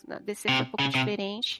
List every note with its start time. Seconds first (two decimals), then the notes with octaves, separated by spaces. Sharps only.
0.49 C3
0.79 C#3
0.95 C3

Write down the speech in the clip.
Na DC foi um pouco diferente.